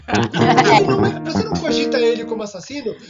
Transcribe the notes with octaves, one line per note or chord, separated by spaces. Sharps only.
G#2
A#2
A#2 D#3 A#3 F4
C3
D3
C3
G#2
A#2
G2
F2
A#3 D#4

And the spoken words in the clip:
não é, você não cogita ele como assassino.